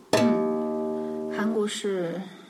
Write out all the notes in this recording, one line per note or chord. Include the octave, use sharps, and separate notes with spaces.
D#2 G#2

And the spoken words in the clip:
嗯，韩国是